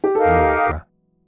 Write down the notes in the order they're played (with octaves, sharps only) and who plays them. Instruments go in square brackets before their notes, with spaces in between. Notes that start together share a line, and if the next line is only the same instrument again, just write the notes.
[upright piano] G4
[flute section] D#4 G4 A#4 F5 [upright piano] A4